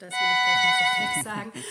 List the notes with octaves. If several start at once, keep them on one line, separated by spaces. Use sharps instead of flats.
F#5 B5